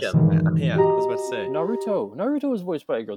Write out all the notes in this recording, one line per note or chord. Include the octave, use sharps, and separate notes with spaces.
G2 A#2 D#3 E3 F#3 G#3
F#4 G4 D#5 A#5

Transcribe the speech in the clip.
Ketchum. Uh, yeah, I was about to say. Naruto. Naruto was voiced by a girl.